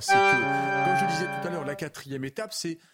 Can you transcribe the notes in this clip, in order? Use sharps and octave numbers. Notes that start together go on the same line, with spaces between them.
G3 G5
C#3
C#3
G3